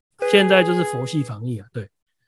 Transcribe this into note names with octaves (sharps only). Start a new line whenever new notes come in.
G#4 B4